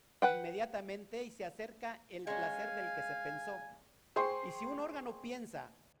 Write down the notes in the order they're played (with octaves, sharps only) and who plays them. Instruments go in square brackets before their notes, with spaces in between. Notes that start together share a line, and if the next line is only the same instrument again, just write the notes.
[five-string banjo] B4 F#5 G5
[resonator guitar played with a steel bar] G#3 C#4 [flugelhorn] F5 [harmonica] G#5
[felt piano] G#4 C5 G5 C6 C#6